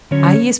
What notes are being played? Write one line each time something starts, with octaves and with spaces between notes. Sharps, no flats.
D3 F#3 C#4 C#5